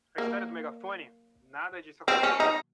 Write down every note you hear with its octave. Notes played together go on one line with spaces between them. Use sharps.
A#3
C4
C#4
D#4